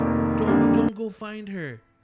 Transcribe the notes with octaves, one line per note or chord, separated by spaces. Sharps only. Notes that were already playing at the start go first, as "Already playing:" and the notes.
Already playing: F1 F2 D#3 A#3
F2 D3 G3 A#3